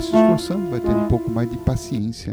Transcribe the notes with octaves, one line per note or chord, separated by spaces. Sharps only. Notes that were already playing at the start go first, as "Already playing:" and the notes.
Already playing: E4 F4
A3 F4
G#3 F4
E4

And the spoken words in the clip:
se esforçando, vai tendo um pouco mais de paciência,